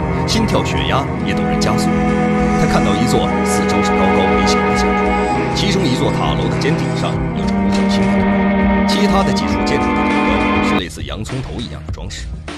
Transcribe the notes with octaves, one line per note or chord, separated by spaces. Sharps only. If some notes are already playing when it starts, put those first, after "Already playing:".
Already playing: F2 C3 D#3
E3 G#3 B3
G3 B3 D#4 G#4
D2 C3 E3
G3 A#3 D#4
D#3 G#3 B3 D4 F4